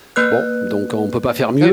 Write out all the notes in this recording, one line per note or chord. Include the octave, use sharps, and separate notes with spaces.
A#3 B4 F#6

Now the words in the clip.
Bon, donc on ne peut pas faire mieux.